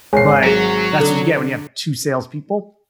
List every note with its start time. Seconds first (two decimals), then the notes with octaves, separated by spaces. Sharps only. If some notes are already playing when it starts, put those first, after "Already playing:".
0.13 G#1 G#4 C#5 G#5 C7
0.43 F#3 G#4 B6
1.00 D3 A4